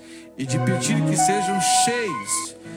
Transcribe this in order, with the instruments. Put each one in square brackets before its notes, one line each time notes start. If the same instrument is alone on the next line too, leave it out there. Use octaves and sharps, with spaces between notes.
[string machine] B2 C5 F#5
D#3 C#4 D#4
[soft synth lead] F#5 [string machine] B5 F#6
[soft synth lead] C6 [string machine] C#7